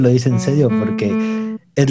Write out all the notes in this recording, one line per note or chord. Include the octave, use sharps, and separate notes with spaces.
F#3
A3
A3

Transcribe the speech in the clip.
lo dice en serio, porque es